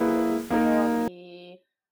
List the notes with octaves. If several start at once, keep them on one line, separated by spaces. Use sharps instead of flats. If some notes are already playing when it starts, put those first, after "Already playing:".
Already playing: A#3 E4 G#4 B4
A#3 D#4 A#4